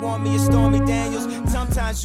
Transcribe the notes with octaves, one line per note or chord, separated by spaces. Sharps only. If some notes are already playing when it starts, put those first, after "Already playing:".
Already playing: G#2 C#4
A#3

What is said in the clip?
want me a Stormy Daniels. Sometimes